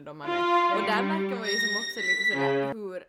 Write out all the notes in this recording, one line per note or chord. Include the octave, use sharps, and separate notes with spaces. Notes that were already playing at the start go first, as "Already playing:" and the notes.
F4
G3
A#6
B6
C#3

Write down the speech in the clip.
då man är vänner. Och där märker man ju som också lite sådär hur,